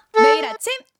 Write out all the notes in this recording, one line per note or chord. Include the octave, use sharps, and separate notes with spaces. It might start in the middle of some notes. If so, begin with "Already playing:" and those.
A4